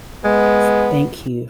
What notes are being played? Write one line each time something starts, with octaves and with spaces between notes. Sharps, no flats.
G#3 B3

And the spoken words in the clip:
Thank you